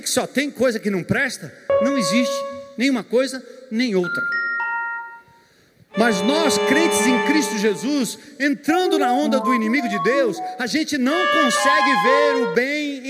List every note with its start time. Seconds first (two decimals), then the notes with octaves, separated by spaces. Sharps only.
1.70 C#5
4.04 F6
4.32 A#6
4.60 A#5
5.94 G3 G#3 G#4 A4 D5
8.69 F#5
8.83 G4
9.00 F#5
9.22 A3
9.42 C6
9.63 D#4
9.77 F5
9.93 C#6
10.12 E4
10.36 F#5
11.10 C#5 D5
11.60 G#5 C6
12.08 A#4